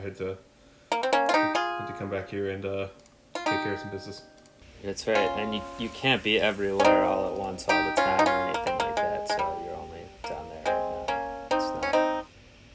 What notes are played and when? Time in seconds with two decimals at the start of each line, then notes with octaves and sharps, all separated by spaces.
0.92 A#3
1.03 C4
1.13 A#3 C#4
1.29 F4
1.34 D#4 G4
1.55 F4 G#4
3.35 F4
3.46 D#4 G4
5.15 C#4 F4
6.80 C#4
6.85 C4 D#4
7.69 D#4 G4
7.97 C#4 F4
8.19 D#4
8.26 C#4 F4
8.54 A#3
8.67 C4
8.80 A#3
8.97 G#3
9.30 G#3
9.39 G3
10.24 A#3
10.66 G#3 C4
11.08 A#3 C#4
11.51 C4 D#4
11.83 C#4
11.93 C4 D#4